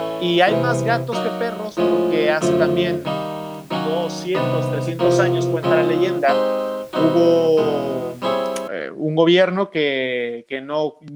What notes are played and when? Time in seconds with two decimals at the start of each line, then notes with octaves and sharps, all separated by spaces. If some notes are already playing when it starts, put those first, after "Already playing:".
Already playing: A2 E3 A3 C#4
0.47 E2 C3 E3
1.12 F#3 A#3 D#4 F#4
1.77 A2 F3 G#3 C#4
2.41 F#2 D3 F3 A3
3.05 D#3 G3 A#3 D#4
3.71 D#3 F#3 A#3 C#4 F#4
4.35 C3 D#3 G3 B3 D4
4.99 E2 C3 F3 A#3
5.63 C#3 F3 G#3 C4
6.28 G#3 C4 D#4 G4 C5
6.93 B2 G3 C4 D#4 F#4
7.58 E2 B2 G#3
8.22 G3 C4 E4 G#4 C#5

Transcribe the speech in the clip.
y hay más gatos que perros porque hace también 200, 300 años, cuenta la leyenda, hubo eh, un gobierno que, no,